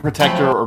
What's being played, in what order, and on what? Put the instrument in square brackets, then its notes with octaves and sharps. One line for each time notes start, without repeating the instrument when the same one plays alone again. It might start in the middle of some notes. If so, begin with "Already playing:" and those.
[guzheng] F#2 C#3 F3 A3 C4 B5